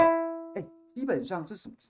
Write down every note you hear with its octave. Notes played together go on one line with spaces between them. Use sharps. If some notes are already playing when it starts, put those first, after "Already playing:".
Already playing: E4